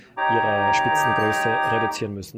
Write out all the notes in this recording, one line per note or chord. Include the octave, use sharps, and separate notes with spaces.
D#4 G4 C#5 A#5 D6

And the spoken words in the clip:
ihrer Spitzengröße reduzieren müssen.